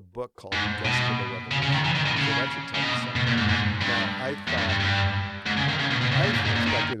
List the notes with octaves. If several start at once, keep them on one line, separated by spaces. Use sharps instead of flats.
G#2
B2
C#3
C#3
D#3
E3
D#3
B2
C#3
C#3
B2
B2
A#2
G#2
G#2
G2
E2
G2
G2
G2
G#2
C#3
D#3
C#3
B2
B2
C#3
A#2
G#2
G#2
A#2
D#3